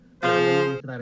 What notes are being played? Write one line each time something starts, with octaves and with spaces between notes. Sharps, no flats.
F3 G#4 C5